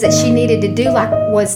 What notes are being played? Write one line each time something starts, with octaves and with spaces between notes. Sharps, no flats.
G#2 D#3 A#3 D#5
E5
D#5